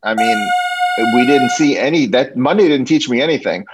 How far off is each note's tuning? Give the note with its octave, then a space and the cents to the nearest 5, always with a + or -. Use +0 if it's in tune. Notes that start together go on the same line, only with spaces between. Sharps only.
F#5 -45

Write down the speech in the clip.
I mean, we didn't see any that Monday didn't teach me anything.